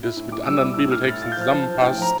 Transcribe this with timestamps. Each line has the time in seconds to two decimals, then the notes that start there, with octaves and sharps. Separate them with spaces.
0.03 E4
0.17 A2
0.32 A2 D6
0.47 G3 E6
0.61 E4 D6
0.74 A2 E6
0.92 A2 F6
1.07 E4 A6
1.22 F4 A6
1.32 G6
1.37 F3 F6
1.52 F3 A5
1.67 F3
1.82 A2 G5
1.98 F3 A#5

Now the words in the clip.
das mit anderen Bibeltexten zusammenpasst